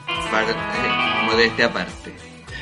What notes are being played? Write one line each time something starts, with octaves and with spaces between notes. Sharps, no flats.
E3 F4
A3
E3
G#3
B3
E3 F#4
G4
A2 G#4
G4